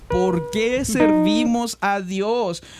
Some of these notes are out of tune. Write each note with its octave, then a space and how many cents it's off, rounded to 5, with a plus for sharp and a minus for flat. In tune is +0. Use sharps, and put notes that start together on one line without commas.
B4 -40
D#4 -15